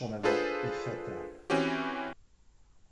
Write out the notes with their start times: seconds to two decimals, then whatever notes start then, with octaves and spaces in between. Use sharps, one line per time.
0.23 D4 F4 G#4 A4 B4 C5
1.50 E3 C4 C#4 F#4 G4